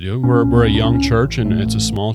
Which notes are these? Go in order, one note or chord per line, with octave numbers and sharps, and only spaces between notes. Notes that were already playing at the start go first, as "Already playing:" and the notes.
B2 C#4
C#4
C#2 C#4
B3
B2 C#4
D4
C#2 C#4
C#4
A2
A1
A2 A3
A1